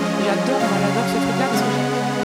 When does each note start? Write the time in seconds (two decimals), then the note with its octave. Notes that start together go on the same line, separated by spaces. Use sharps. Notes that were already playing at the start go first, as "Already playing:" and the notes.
Already playing: F3 G#3 C#4 D#5
0.60 C#3 F#3 C#4 F5
1.53 C#3 G#3 B3 F#5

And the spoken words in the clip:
j'adore moi j'adore ce truc là parce que j'ai